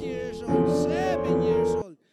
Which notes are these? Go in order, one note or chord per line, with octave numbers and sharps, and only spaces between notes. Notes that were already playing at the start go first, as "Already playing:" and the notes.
Already playing: E2 C3 F3 A3
E2 C3 F3 A3 C#4
D4
C#5
C5
E2 C3 F3 A3 B4
A4
A#4